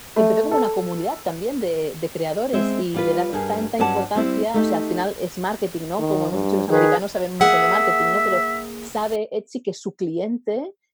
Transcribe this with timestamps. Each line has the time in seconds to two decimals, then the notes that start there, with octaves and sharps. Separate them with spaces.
0.16 A3
0.51 A4
2.53 G#3 C4 E5
2.94 G3 F4 B4
3.33 G2 G#4 A#4 G#5
3.79 G2 F#3 C#4 D5 F#5 A5
4.15 G3 C4 E4
4.54 A3 D#4 G4
5.99 D#3
6.32 G2
6.69 D#3 G#4 B4
7.41 A#3 G#4 E5 F#5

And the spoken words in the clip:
empezó como una comunidad también de, de, creadores y le da tanta importancia, o sea, al final es marketing, ¿no? Como hemos dicho, los americanos saben un montón de marketing, ¿no? Pero sabe Etsy que su cliente